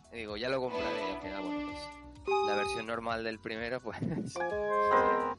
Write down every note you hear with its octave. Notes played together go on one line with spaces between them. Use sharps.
B3 D4 E4
D4
G4 G#5 D#6
F3 G#5 D6
G#3
C5
B3 C4 A#4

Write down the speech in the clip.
y digo ya lo compraré y al final bueno pues la versión normal del primero pues Sí. se,